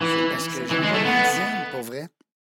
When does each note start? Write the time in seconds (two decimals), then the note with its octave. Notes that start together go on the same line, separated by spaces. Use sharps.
0.02 E3
0.71 E3
0.83 G#3
0.94 A3
1.06 B3